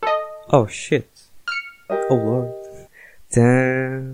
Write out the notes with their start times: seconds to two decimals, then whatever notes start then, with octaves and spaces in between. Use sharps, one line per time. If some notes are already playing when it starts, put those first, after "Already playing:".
0.03 A4 D#5
1.48 F6 C#7
1.90 G4 A#4 D#5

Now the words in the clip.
Oh shit. Oh lord.